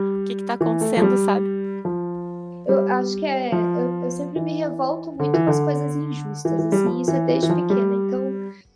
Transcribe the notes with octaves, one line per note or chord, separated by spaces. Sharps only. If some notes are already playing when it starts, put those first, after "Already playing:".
Already playing: G3
E3
A3
F3
G3
F3
G3
F3
E3
D3
E3
D3
E3
E3
G3
F3
E3
E3
E3
F3
G3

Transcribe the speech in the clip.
o que que tá acontecendo, sabe? Eu acho que é. Eu, eu sempre me revolto muito com as coisas injustas, assim, isso é desde pequena. Então,